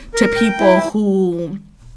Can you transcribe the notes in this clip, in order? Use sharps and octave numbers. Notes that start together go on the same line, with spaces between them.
A#4
G5
E4